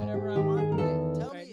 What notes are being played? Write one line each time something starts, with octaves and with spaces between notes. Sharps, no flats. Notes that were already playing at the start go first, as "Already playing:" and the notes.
Already playing: G#2
G4
D#3 G4
G#4
A#4
E2 A4